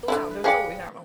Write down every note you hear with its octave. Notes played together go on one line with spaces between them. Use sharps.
D3 D4 E4
G#4 A4 C5 D5 F5 G5